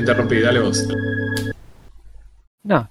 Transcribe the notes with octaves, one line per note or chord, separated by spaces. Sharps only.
G#2 B3 C#4 A4 G#6